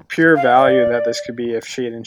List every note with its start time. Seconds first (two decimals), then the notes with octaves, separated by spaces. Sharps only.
0.35 F5
0.57 D5